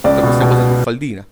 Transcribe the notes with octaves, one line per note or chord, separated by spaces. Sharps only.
C#2 D5
B2
B2